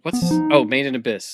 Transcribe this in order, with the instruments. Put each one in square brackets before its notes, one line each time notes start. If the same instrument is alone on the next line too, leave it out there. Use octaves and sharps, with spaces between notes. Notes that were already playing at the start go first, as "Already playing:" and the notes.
[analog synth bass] B3
F3
D#4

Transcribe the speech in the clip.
What's oh, Made in Abyss.